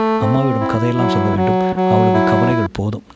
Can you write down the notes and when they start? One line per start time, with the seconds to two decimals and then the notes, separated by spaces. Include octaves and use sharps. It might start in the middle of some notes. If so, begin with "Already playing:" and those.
Already playing: A3
0.21 C4
0.61 E4
0.98 F#3
1.37 F#3
1.76 F#3
2.14 E4